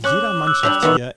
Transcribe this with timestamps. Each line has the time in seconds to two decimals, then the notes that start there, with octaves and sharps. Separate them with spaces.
0.04 C#4 D6 F#6 F#7
0.47 E6 F#6
0.63 G3 D4 G4 E6 F7 F#7
0.83 D#3 E3 B3